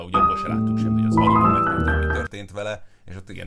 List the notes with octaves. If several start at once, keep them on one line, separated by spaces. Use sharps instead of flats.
G3 D#6
A2
A2
E3
B5
C6
D#6
G3 E6
F#6
D#2
G6
G6